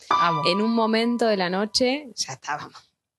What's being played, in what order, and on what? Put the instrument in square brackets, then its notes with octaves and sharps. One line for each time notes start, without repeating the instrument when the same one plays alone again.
[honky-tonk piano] B5 D6